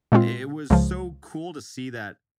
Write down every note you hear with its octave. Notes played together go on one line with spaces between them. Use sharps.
A#2 G#3 C4 F4
C#2 C#3 F3